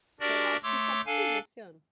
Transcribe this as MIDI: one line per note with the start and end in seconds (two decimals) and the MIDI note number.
0.20 0.57 62
0.20 0.57 66
0.20 0.57 67
0.20 0.57 70
0.20 0.57 74
0.63 1.01 57
0.63 1.01 73
0.63 1.01 84
0.63 1.01 86
0.63 1.01 88
1.06 1.38 62
1.06 1.38 69
1.06 1.38 77
1.06 1.38 80